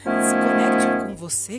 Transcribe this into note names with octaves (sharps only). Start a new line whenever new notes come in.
D#3 F3 A3 B3 C#4 E4